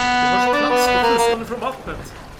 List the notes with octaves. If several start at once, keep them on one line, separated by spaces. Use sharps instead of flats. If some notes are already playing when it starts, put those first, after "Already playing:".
Already playing: B3 B4
B4
D4 D5
B3 B4
B3 B4
A#3 A#4
A#3 A#4